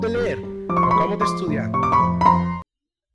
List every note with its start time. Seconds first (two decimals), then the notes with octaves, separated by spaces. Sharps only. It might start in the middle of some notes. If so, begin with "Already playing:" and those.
Already playing: F#2
0.17 G3
0.43 G3
0.69 F3 D6
0.77 C#6
0.83 C6
0.91 B5 C#6
0.95 G#3
1.21 F3 C6 D6
1.47 A2
1.73 C3 C#6
1.83 D6
1.92 B5 C#6
1.99 F2
2.21 B5
2.25 F2 A#5 C6